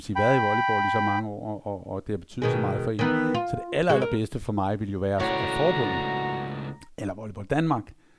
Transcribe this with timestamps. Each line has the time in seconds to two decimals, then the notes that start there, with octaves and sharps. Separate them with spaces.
0.16 G5 B5
2.42 B2 D#3 G#3
2.99 D#3 E3 B3
3.35 F4
3.89 G#3 F#4
4.02 A#4
5.20 C#2 A2 B3 D4 F#4 C#5 A#5